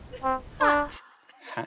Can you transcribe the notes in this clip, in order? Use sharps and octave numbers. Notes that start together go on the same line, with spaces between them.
C4
D4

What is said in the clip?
Hat.